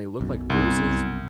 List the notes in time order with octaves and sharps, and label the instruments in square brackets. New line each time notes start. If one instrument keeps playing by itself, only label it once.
[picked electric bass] B1 F#2
[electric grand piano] C2